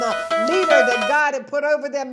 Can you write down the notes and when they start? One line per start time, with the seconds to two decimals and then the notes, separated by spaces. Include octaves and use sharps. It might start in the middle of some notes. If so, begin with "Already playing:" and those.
Already playing: E5
0.11 B4 D#5
0.30 E4 E5
0.51 B4 D#5
0.63 E5
0.70 E4 D#5 F#5
0.91 B4 D#5
1.01 D#5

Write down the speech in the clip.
the leader that God had put over them?